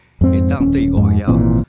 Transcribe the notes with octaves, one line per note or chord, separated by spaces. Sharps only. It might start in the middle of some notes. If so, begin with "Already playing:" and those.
F2 G#2 C4
D#1 C#4
F2 G#2
G#1 A#2 E3 C4